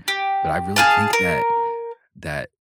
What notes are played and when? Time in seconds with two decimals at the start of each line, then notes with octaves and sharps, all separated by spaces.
0.08 G4
0.76 G#4 F5 A5
1.13 A#4